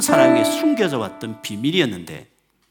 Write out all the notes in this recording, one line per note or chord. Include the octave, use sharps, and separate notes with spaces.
D4 E4